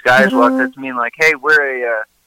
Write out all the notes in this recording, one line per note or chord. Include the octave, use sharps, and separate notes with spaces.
G#3
G3
C4